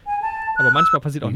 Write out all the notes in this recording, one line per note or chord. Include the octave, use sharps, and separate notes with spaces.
G#5
A5
F#6
E6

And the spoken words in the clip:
aber manchmal passiert auch Mhm.